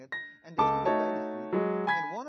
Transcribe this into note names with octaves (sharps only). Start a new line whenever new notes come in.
A#6
C#2 A4 A5 D6
A3 D#4 F#4 C#5 A5
F#3 G#3
G#5 B5 G#6 B6